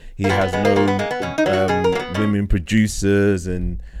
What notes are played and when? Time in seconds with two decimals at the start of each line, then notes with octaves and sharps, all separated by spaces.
0.24 A#3
0.29 A#2 B3
0.41 B3
0.53 G#3 B3
0.65 A#3
0.76 A#2 A#3
0.88 B3
0.99 G#3 A#3
1.11 B3
1.22 B2 C#4
1.38 D#4
1.46 F#3
1.53 F#4
1.68 B2 G#4
1.84 A#4
1.92 F#3 A#3
1.99 B3
2.14 B2 C#4